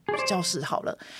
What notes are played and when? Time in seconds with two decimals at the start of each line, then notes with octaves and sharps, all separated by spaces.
0.09 G#4
0.14 D5
0.19 C5